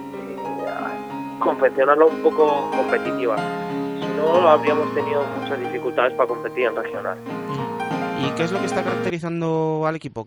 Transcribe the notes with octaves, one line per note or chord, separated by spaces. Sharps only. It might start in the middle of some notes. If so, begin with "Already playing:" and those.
Already playing: C#3 G3 C4 A#5
G3 C4
A#5
C#3 G#5
D#5
F5
G#3 C4
G#5
C#3 A#5
G#3 C4
D#3
G#3 C4
C6
D#3 C#6
G#5
A#5
G#3 C4 G5
F5
C#3 D#5
F3 G#3 F5
C#3
F3 G#3
A#5
A#2 G#5
A#5
G#3 C4 C#6
C6
A#2 A#5
F5
G#3 C4
G5
D#3 G5
A#3
D#3 C6
A#3 C6
A#2
F3 G#3 C4
C6
A#2 A#5
G5
F3 G#3 C4
F5
A#2 D#5
F5
G#3 C4 F5
G5
A#2 F5